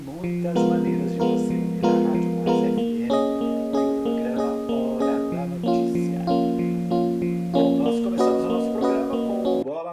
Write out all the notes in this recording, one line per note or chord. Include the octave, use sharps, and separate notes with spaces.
F3
G#3 B3 F4 A#4
F3
G#3 B3 F4 A#4
F3
G#3 B3 F4 A#4
F3
G#3 B3 F4 A#4
A#3
C#4 G#4 D#5
A#3
C#4 G#4 D#5
A#3
C#4 G#4 D#5
A#3
C#4 G#4 D#5
F3
A#3 C#4 F4
F3
A#3 C#4 F4
F3
A#3 C#4 F4
F3
A#3 C#4 F4
A#3
C#4 F#4 B4 D#5
A#3
C#4 F#4 B4 D#5
A#3
C#4 F#4